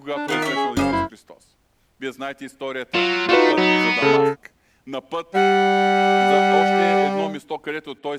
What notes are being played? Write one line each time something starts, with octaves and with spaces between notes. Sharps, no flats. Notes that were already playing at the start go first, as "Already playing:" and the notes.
D4
D#3 B3 F4 A#4
C#4 E5
G#4
F1 F#2 C#3 C#4 C5 D#5 F5
E4
F#3 F4 E7
A3 D#4 F4 F#4 B4
F#3 B3
C#3 A4
G3 F#5